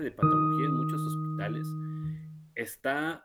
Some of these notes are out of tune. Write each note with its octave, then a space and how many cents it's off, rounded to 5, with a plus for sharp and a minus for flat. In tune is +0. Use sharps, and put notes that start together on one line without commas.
D#3 +0 D#6 +0